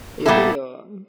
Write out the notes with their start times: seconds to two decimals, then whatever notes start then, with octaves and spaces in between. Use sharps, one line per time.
0.26 A#2 G3 B3 E4 A4